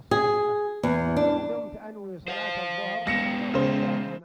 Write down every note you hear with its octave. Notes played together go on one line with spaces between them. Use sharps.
G#4
E2
D4
C5 F5
G#3 B3 A#6 C#7 E7
C#3 C5